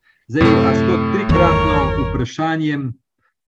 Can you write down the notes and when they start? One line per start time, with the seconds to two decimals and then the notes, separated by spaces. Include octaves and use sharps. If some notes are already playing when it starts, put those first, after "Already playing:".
0.41 F#2 A2 C3 A3
1.29 G1 E2 D#3 A#4 C#5